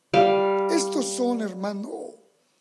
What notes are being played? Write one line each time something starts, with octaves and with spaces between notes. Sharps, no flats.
G3 F5